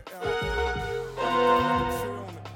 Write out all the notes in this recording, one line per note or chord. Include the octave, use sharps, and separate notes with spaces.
G#4 A#4 F#5
B3 F4 B4 C5 F#5 A#5